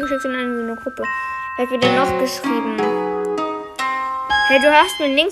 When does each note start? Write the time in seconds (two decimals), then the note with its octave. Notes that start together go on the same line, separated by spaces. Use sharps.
0.01 E6 G6
1.03 C6 A#6 E7
1.82 F#3 C4
2.44 A#3 C#4 D#4
2.78 F#3 G#4 B4
3.38 D#4
3.79 C4
4.30 G#5 G#6
4.73 C6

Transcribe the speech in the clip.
geschickt, sondern in eine Gruppe. Wer hat mir denn noch geschrieben? Hey, du hast mir einen Link